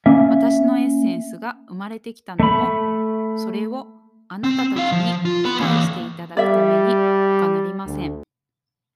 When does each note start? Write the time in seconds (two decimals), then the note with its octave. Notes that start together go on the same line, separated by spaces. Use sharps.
0.06 A#3 C#4 E5
2.40 A3 B5
4.44 C4
4.76 E4 F5
4.92 F3
5.25 F4
5.45 B3 B5
5.60 E3 A#3
6.37 G3 D5 E5
7.85 D2